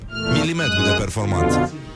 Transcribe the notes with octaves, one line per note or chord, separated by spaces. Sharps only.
E2 A#2 A3 F6
F#2 G#3 D#6 F#6
F2 B2 D3 F4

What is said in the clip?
milimetru de performanță.